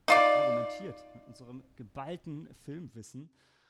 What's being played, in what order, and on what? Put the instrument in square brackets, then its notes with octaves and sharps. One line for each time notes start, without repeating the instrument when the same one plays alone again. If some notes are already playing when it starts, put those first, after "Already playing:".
[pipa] D#4 F4 D5